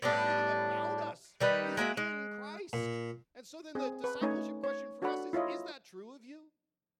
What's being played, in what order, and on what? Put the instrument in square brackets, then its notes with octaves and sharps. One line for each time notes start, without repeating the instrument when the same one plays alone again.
[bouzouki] A2 G3 B3 D4
D#3 G3 D#4 B4
G#3 A#3 F#4 E5
G#3
[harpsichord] A#2
[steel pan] C4 G#4
B4
A3 C#4 D#4 C#5 G#5
C#5
D4 F#4 A4 D5 F#5 B5
E4 F4 C#5 D#5